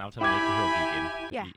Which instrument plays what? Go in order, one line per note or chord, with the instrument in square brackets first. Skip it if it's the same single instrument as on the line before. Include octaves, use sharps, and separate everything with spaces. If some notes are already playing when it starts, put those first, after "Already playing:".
[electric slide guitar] E4 [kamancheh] G4 G#5 [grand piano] G5 D6 G#6 [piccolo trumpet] B5